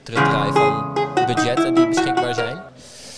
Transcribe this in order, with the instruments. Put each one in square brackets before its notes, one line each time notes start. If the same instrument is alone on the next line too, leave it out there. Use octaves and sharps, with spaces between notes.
[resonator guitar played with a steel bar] E2 C#3 G#3 C#4 G#4
G#4
G#4
F#4
D#4
E4
E4
F#4
F#4
A#4